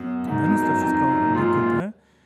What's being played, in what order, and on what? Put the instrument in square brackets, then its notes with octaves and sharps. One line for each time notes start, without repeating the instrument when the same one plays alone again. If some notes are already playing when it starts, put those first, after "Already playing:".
Already playing: [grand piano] F#2 [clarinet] B3
[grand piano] G#2 [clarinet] D#4
[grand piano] B2
F#2
[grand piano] F2 [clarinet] D#4
[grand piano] F2
F#2
A#2
[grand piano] G#2 [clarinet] F4
[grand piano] A#2